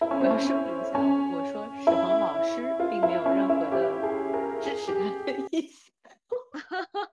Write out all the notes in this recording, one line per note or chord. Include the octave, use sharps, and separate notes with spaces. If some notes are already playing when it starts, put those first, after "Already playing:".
E4
C#4
C4
C#4
C#4
E4
F4
E4
C#4
E4
G4
G#4
A#4
G#4
G4